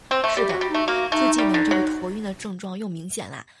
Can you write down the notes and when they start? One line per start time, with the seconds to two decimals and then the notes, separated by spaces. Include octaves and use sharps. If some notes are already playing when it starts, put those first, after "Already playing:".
0.11 C4
0.24 A3
0.37 G3 G4
0.49 F#3
0.53 F#4
0.61 G3
0.70 A3 D#4
0.87 A#3 F#4
1.12 A3 D#4
1.38 G3
1.54 D3
1.71 F#3